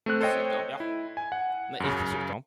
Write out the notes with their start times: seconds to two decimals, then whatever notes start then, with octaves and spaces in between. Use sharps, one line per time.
0.06 A3 C4 F#6
0.20 A4 C5 C#5 D#5 G5
0.80 E4
1.17 G#5
1.32 F#5
1.80 F#2 C#3